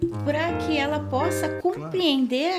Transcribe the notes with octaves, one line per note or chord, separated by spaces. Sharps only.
G#2
F2 A#3 D#4 A#4 F5 G#5
G2
D#4 G4 C5 D#5